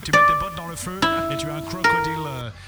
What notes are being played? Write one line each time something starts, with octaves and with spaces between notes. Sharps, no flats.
D5
E4
A#4